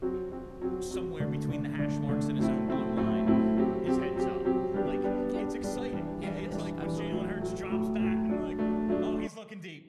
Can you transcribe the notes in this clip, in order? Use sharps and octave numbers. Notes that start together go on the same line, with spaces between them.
F#3 C4 F#4
F#3 C4 F#4
F#3 C4 F#4
F#3 C4 F#4
D3 A3 D4
D3 A3 D4
D3 A3 D4
D3 A3 D4
A2 F#3 A3 C4 E4
A2 F#3 A3 C4 E4
A2 F#3 A3 C4 E4
A2 F#3 A3 C4 E4
F#3 C4 G4
F#3 C4 G4
F#3 C4 G4
F#3 C4 G4
G3 B3 D4 G4
G3 B3 D4 G4
G3 B3 D4 G4
G3 B3 D4 G4
E3 G3 D4
E3 G3 D4
E3 G3 D4
E3 G3 D4
A2 F#3 A3
A2 F#3 A3
A2 F#3 A3
A2 F#3 A3
F#3 A3 D4
F#3 A3 D4
F#3 A3 D4